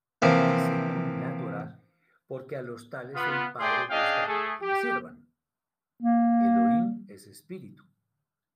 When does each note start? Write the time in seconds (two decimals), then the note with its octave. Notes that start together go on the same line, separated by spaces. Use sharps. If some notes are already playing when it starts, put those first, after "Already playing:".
0.22 C3 E3 F3 A#3 C4
3.15 B3 F4
3.60 A3 G#4 D5 G5 C6
3.90 C#4 D4 G#4 D#5 F5 G5
4.27 A3 G#4 A4
4.62 G4
6.01 A#3